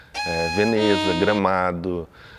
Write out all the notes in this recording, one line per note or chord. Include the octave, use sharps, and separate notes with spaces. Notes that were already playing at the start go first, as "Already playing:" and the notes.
G#5
D#4